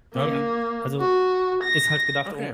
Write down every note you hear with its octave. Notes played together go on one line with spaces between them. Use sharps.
A#3
F#4
A#6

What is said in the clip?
Ähm, ja. Also ist halt gedacht, Okay.